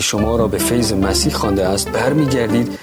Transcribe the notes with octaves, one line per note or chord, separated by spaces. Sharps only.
D2 D5
C3 G3
D2 E4
C3 G3
D2 F4
C3 G3
D2 G4
C3 G3
E2 A4
B4
C3 G3 C5
C5
E2 A4
C3 G3 D4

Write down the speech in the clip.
شما را به فیض مسیح خوانده است برمیگردید